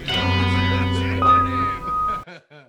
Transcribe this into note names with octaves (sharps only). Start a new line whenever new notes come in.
F#2 C3 B4 F#5
D#6